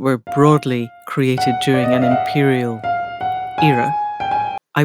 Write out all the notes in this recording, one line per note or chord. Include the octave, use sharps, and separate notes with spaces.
F5
F#5
D5
D#5
E5
F5
F#5
F5
F#5
G#5
G5
G#5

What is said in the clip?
were broadly created during an imperial era. I